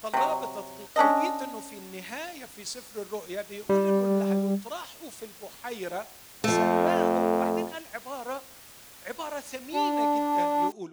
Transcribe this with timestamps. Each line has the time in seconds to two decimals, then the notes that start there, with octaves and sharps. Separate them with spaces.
0.14 C3 F#3
0.96 C#4 D4 A4 D#5
3.69 G3
6.44 F2 F3 A3
9.73 D4